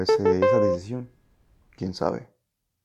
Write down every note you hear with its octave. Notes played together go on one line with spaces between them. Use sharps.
A4
A4
C5